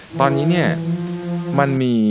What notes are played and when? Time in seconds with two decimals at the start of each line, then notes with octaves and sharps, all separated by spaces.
0.11 E3
0.81 F3